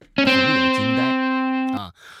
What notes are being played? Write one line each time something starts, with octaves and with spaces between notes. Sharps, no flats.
C#4
C4